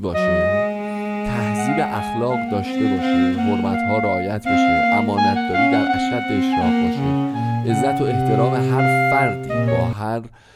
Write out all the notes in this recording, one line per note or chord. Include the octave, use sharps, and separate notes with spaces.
F#3 D#5
G#3
F#5
F5
F#5
G#5
A#3 F5
F#5
C4
F#5
F#5
C4 F5
A#3 F#5
F5
C4 F5
A#3
A#3 G#5
F#5
C#4 F5
F#5
C4 F#5
C4
G#5
A#3 F#5
C#3
A#2 G#5
C#3 F#5
C3 F#5
F5
A#2 D#5
C#5